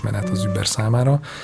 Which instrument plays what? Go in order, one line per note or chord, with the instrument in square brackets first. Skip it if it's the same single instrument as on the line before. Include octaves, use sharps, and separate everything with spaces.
[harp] F#3 D5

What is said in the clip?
menet az Uber számára.